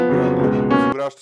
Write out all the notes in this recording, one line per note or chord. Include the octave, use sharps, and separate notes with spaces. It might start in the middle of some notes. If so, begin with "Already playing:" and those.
Already playing: F3 B3
F2 C#3 F#3
C#2 B2 G#3
B2 A#3 C#4